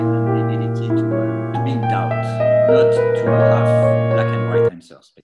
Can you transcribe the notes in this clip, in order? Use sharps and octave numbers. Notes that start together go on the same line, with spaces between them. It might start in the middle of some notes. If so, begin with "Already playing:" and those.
Already playing: A#2 E4
G4
E4
C#5
A#2 G#5
G5
E5
D#5
A#4
B4
A#2 C#5
D#5
C#5
D#5
C#5
C#5
A#4